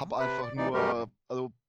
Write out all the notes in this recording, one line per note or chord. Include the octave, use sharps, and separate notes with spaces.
C3 B4
D5
D2 E3 D#4 D5
F#2 B2 G3 A3 G4 A#4
F#2